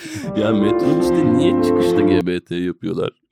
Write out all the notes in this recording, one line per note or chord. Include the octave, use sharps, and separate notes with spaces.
G3
A2
F4
C4
F3
G2
C4
A3
F3
G2